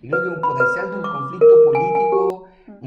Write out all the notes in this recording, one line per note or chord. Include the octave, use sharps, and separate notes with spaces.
B4
B5
B4
D6
A#4
G#5
G#5
G4